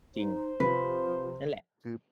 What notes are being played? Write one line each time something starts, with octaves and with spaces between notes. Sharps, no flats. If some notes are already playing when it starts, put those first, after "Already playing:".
D#4 C5
C3 F3 B4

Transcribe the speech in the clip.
จริงนั่นแหละ คือ